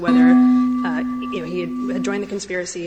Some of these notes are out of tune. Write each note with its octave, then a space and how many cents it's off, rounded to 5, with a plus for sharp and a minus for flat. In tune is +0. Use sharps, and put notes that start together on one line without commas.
B3 +30 D6 -15